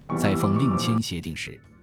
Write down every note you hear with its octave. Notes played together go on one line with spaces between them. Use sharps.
E2 E3 G3 C#6
E6
D6
C#6
A#2 F3 D6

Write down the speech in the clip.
在奉令签协定时，